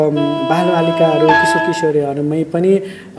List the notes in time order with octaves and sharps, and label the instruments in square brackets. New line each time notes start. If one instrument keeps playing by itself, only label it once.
[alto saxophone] E4
[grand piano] A5 G#6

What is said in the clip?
बालबालिकाहरू किशोर किशोरीहरूमै पनि